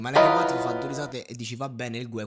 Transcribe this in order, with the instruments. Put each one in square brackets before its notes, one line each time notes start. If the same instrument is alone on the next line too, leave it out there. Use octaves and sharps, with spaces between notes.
[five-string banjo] F#3 E4 F4 B4 D#5